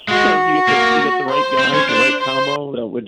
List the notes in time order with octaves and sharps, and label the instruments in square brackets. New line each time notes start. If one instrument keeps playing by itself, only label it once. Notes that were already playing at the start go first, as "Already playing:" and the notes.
[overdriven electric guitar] G#3 [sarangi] F#4
[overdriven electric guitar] A#3
[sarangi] C5
[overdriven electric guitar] C4
C#4
D4
[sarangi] C5